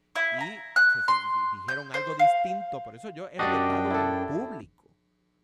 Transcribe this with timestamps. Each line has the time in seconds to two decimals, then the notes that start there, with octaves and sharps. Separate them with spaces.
0.16 E4
0.41 A#5
0.76 F#6
1.08 C6
1.68 G6
1.94 C5
2.19 F5
3.39 F#2 D4 F#4 G4 D5 D#5 G5
3.90 E4 A4